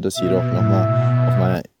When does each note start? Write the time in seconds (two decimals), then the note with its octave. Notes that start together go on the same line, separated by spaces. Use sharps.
0.16 B2 E5
0.49 A2
0.81 B2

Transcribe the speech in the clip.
das jedoch nochmal auf meiner